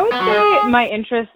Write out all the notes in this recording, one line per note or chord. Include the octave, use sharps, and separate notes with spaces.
B3
F#3
G#3
G#4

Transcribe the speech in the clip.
would say my interest